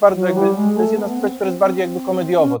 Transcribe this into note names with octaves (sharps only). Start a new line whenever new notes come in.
F#3
G3
G#3
A3
B3
C4
C4
C4
C#4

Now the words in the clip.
bardzo jakby, to jest jedna z postaci, która jest bardziej jakby komediowo,